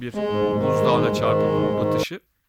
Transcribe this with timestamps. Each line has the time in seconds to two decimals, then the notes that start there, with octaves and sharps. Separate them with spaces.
0.15 G#3
0.30 G#2
0.45 G#2
0.60 D#3
0.75 G#3
0.91 G#2
1.06 G#2
1.21 D#3
1.36 G#3
1.52 G#2
1.67 G#2
1.82 D#3